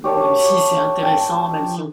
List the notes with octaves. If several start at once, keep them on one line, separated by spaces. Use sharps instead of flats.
G4 C#5 F5 A5
G5 A5